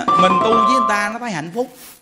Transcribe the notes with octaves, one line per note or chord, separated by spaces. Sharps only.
D6
D6
C6
E5
D6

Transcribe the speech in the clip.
mình tu với người ta nó thấy hạnh phúc